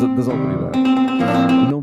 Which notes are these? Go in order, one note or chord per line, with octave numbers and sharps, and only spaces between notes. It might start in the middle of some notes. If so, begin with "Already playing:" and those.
Already playing: C4
C2 C3 D#3 G3
C4
C4
C4
C4
A2 F3 A#3
D4
C4
C4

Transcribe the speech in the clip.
das autoridades não